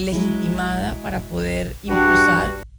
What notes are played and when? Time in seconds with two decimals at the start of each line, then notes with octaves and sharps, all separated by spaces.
0.12 F#3 G#3 E4
1.89 G2 G3 F#4 B4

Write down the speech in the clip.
legitimada para poder impulsar